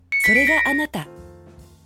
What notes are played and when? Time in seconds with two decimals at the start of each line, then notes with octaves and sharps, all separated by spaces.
0.12 C#7
0.24 B6
0.36 D7
0.47 A#6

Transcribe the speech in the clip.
それがあなた。